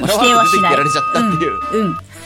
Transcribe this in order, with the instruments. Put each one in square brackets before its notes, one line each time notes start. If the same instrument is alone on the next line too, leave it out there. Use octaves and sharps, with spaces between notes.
[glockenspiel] D#6 E7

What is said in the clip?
わらわ否定らと出てきてはしない。やられちゃったっていう、うん。うん。